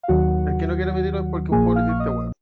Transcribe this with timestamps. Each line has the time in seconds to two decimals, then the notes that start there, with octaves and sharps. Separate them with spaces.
0.03 F5
0.08 D#2 D#3 F#3 F#4 F#5
1.51 A#1 A#2 F3 A#3 G#4 G#5
1.76 F5 F6
1.89 C#6
2.00 D#5 D#6